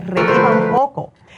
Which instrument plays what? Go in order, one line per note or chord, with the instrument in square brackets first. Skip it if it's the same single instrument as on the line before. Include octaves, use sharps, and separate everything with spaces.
[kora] D3 F3 A3 A#4
C5
B4
B4